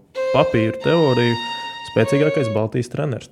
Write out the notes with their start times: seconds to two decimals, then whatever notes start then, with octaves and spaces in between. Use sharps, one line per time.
0.15 C5
0.82 A#5
2.04 C#5